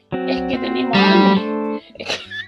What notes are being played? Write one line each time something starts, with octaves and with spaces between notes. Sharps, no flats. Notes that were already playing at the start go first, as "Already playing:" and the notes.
F#3 C4 F#4
C4 F#4 C5
F#3 G3 A3 D4 G4 C5
A3 D4 A4 C5